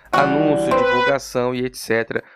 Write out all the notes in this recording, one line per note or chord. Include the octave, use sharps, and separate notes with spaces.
D3 E3 G3 F#4
C4 B4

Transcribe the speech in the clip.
anúncio, divulgação e etc.